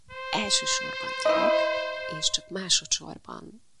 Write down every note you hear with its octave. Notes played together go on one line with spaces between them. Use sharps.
C5
E4 D#5